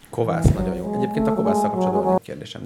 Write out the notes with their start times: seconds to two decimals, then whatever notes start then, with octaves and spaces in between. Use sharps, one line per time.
0.22 E3
0.52 F#3
0.82 G#3
1.12 A3
1.36 F#3
1.43 G#3
1.73 F#3
1.93 G#3
2.03 F#3